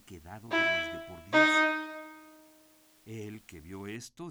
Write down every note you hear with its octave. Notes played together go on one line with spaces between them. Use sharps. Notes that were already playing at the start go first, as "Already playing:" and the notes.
E4
D#4